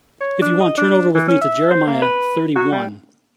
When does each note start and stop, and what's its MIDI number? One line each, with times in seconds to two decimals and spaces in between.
0.21 0.37 73
0.42 0.59 62
0.61 0.74 75
0.78 1.08 62
1.15 1.26 52
1.28 1.37 61
1.41 1.69 76
1.70 1.85 72
1.87 1.98 58
2.02 2.43 71
2.56 2.69 66
2.72 2.85 55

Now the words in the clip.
if you want, turn over with me to Jeremiah 31,